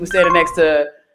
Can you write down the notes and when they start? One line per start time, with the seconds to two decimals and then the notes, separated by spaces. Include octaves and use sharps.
0.11 G6
0.17 F6
0.24 C#6
0.30 C6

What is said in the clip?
was standing next to